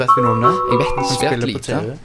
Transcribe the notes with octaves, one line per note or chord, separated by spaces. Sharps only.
C#6 E6
B4
B5 D6
F#4 C#6 E6
B4 B5 D6
A5
C#4 G5 B5
G5